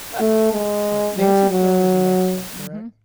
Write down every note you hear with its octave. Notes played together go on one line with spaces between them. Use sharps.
A3
G#3
G3
F#3